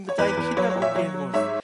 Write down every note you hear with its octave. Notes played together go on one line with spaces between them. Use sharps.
C#5
E2 B4
E2
F#3 C#5
C#5
A#2
C#5 E5
F#3 C#5
F#3
G#2 C#5 E5